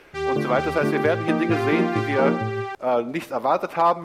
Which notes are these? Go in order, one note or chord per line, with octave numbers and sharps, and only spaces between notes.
D#2 G4
D3 A3 D4 F4
D#2 G4
D3 A3 D4 F4
A2
F3 A#3 D#4
A2 F4
F3 A#3 D#4
A2 G4
F3 A#3 D#4
A2